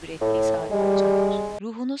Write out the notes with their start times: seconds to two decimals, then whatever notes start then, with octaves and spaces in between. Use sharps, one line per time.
0.21 A2
0.71 G3 G#3